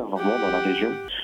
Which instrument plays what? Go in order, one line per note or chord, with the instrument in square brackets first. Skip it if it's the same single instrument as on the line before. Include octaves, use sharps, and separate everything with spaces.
[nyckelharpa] G4 F#5